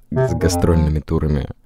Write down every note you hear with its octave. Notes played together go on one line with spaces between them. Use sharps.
C3
A#2
F#2
F2
F3